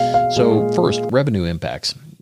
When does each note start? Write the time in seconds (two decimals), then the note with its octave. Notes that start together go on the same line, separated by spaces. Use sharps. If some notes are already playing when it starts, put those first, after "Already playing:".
Already playing: B2 G#3 F5
0.14 F5
0.36 A#2 G#3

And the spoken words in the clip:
So, first, revenue impacts.